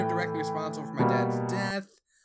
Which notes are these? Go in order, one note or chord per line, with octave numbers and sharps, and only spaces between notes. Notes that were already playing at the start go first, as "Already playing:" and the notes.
Already playing: A2 E3 A3 G5
B2 G3 A#3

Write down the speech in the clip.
of directly responsible for my dad's death,